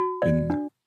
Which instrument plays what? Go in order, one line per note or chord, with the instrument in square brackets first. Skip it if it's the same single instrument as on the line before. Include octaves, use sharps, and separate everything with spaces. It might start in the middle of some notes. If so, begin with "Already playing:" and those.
Already playing: [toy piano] F#4
D5
D4